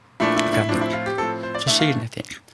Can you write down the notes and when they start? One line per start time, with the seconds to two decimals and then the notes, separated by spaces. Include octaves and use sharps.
0.20 A#2 F3 A3 D4 E4
0.36 E4
0.53 E4
0.69 A2 F3 C4 D4
0.81 E4
0.93 F4
1.06 G4
1.18 A2 F3 C4 A4
1.43 C5
1.55 D5
1.67 E3 A3 D4 E5
1.79 F5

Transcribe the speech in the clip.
Kvätte nu. Så säger ni till